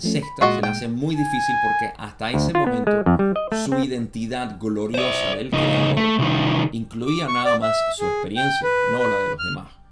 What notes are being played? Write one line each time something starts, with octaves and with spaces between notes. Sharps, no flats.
F3 A3 C#4
B5
A#2 G#3 F4 F#4 D#5
G5
G#5
D2
F4
B3
G#3
F2
G3
D#5
A3
C4
C5 D5
C#2 D#4
A3
C2 D#3
D6
C#6
D5
E5
G#4
G5
B4
B4
F6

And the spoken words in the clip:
sexta, se le hace muy difícil porque hasta ese momento su identidad gloriosa del creador incluía nada más su experiencia, no la de los demás.